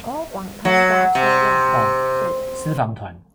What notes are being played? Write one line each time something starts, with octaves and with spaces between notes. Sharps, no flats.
F#3
C3